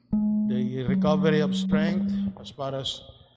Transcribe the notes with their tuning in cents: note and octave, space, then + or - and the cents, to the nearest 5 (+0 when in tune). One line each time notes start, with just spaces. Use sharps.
G#3 +35
F#3 +45
G3 +25